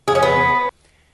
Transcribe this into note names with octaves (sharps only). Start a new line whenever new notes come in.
G#4
C#4
B3